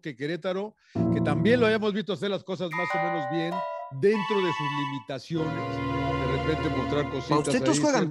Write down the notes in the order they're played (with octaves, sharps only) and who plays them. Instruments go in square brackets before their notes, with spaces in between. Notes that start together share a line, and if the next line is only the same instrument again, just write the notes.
[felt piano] E2 A#2 F3 F#3 E4
[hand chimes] A5 B5 D#6 A#6 C7 D7
D5 G5 C6 F#6 A#6
D5 E5 F5 B5
[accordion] A5 B5 C#6
[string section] D#2 A#2 C#3 F4 B4 F5